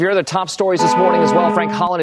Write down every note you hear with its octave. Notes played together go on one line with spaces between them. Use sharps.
G#3 B3 A5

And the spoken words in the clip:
your other top stories this morning as well. Frank Holland